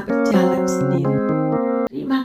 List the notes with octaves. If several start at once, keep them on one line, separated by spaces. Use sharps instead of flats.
A#3 C#4
F#3 C4
F#3
C#3
G#3 C4
D#3
A#3